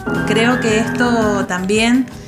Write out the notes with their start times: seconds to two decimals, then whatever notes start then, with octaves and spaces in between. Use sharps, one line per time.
0.06 E1 E2 C3 E3 F6
0.17 G6
0.28 G6
0.38 G#6
0.55 A6
0.71 A#6
0.87 G6
1.03 F#6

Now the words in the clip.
creo que esto también